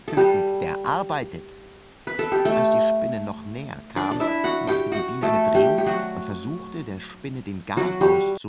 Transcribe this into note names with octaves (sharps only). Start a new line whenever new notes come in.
A4
G3 G4
B4
A4
G4
A3 A4
D4 D5
D5
E4 E5
F#4 F#5
G4 G5
F#4 F#5
A3 A4
G3 G4
G4
F#3 F#4
F#3 F#4
G3 G4